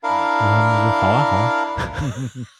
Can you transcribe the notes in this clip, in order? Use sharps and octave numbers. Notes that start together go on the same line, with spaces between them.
D4 E4 A#4 F5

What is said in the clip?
嗯，那他们就说好啊，好啊，